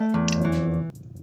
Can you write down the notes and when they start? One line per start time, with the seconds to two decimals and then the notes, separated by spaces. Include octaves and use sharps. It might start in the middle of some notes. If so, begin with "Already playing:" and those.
Already playing: A3
0.14 E2
0.45 E3